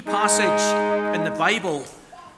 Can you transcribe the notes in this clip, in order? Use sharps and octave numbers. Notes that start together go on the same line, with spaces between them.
G#3 D#4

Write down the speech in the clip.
passage in the Bible